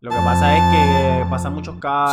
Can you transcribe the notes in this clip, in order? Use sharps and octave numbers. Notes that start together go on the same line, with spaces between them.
F2 A5